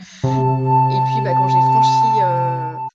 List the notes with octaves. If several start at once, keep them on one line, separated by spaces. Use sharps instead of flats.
C3 A5